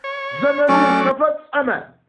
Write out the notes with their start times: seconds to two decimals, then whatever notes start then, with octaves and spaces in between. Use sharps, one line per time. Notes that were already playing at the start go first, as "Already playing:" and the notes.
0.04 C#5
0.68 F#3 A3 C#4 D5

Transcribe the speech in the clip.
ዘመኑ ተፈጸመ